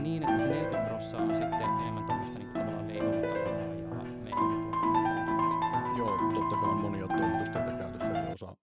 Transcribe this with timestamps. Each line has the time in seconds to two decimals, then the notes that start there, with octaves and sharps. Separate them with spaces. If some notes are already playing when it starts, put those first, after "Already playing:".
Already playing: A2 E3
0.24 A5
0.27 A2 E3 G5
0.39 D5
0.50 B4
0.61 C5
0.73 A2 E3 E5
1.18 A2 E3 F5
1.30 E5
1.42 F5
1.52 A5
1.64 A2 E3 B5
2.09 B2 A5
2.55 A2 E3 E5
2.95 C5
3.00 A2 E3 D5
3.12 D5
3.23 B4
3.35 C5
3.46 A2 E3 D5
3.92 B2
4.32 B5
4.37 A2 E3 C6
4.73 C6
4.82 A2 E3 B5
4.94 A5
5.05 G5
5.17 G5
5.27 A2 E3 B5
5.39 C6
5.51 B5
5.62 A5
5.73 B2 A5
5.85 B5
5.96 B5
6.08 C6
6.19 A2 E3 B5
6.30 B5
6.41 C6
6.54 B5
6.64 A2 E3 C6
7.09 A2 E3 G5
7.22 A5
7.34 G5
7.55 B2 E5
8.00 A2 E3 E5
8.15 F5